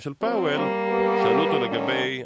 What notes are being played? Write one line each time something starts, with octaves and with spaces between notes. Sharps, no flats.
F2 F#3 C4
G3 A#3
B3 G4
D3 D#3 C#4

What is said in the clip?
של פאוול, שאלו אותו לגבי